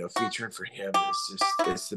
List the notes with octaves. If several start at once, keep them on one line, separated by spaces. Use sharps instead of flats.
F#4
G4
G4
E4
F#4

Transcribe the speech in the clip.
know, featuring for him is just it's the